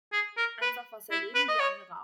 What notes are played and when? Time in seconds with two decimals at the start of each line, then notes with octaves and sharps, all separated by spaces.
0.12 G#4
0.37 A#4
0.62 B4
1.11 E4
1.35 B4
1.48 D#5
1.60 C#5